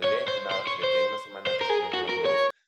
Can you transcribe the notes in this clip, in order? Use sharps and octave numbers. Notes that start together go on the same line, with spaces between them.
C#5
C5
C5
C#5
C5
C5
A#4
G#4
F#4
A#4
C#5